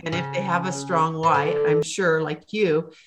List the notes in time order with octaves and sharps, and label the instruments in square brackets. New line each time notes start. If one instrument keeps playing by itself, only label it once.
[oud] C#3
E3
D3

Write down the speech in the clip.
And if they have a strong why, I'm sure, like you,